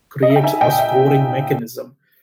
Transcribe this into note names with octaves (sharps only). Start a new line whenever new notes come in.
D#5
E5
G5
D#4 E5 G#5
A#2 D#5 G5
E5